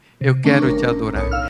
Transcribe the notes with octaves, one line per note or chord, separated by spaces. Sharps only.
C3
D#3 A3 C#4 D4
G1 A#4
B1 A2 D#4 C#5 C#7
F5 E6 F6